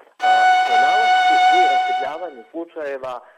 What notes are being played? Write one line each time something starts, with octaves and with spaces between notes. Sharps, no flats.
F#5
F#5